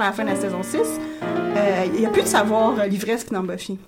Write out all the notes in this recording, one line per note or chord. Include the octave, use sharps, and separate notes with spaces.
C#4
A#2 G3 D4
D#4
A#2 F3 G#3 F4
E4
F4
G#4
G4
F#4
G#4
A2 F#3 A3 G4
G#4